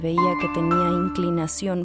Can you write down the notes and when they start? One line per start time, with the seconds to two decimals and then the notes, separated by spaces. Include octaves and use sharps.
0.18 D4 C6
0.39 D6 E7
0.71 E6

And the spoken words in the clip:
veía que tenía inclinación